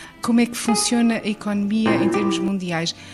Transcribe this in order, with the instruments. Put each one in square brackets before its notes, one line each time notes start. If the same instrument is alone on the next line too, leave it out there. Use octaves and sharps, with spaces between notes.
[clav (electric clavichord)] G#4
[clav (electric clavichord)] A#2 C4 [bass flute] E4
[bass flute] E4 [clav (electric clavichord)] G4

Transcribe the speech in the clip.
como é que funciona a economia em termos mundiais,